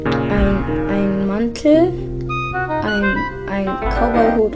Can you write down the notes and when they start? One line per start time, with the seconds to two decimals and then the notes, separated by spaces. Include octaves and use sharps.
0.05 A#2 C#3
2.30 D#6
2.54 F#4
2.69 D#4
2.87 F#6
3.02 C5
3.16 B5
3.67 C4
3.82 A3 B3
3.95 D4 G4
4.14 D#3 F3 D#4
4.25 G4